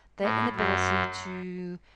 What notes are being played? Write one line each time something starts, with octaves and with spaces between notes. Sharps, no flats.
A2
F#2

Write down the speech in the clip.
their inability to